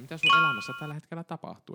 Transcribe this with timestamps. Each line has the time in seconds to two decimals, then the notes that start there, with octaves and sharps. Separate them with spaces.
0.23 D#7
0.26 F#7
0.30 C#6
0.33 F6